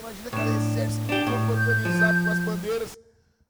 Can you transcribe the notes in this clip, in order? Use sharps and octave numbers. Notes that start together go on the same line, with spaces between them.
A2 D4
D4 G4
A2
G6
F3